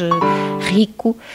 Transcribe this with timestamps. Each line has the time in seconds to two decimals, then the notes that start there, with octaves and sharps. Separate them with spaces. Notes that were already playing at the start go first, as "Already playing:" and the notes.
0.11 C#6
0.21 D3 G3 B5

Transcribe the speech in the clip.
uh, rico